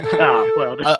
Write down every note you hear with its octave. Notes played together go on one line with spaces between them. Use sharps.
A4